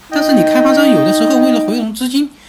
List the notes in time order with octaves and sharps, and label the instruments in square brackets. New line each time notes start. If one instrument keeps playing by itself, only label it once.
[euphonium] D#4 [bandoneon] D#5 G5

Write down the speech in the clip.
但是你开发商有的时候为了回笼资金，